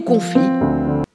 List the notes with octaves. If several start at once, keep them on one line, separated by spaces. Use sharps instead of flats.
F3
C4
D2
D3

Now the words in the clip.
conflit